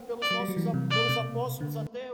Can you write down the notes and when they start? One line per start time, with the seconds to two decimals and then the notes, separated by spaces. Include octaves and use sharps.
0.22 D5
0.31 F#3
0.40 G3
0.48 F#3
0.57 E3
0.74 C3
0.91 B2 D5
1.09 C3
1.61 D3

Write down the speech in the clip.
pelos nossos pelos apóstolos até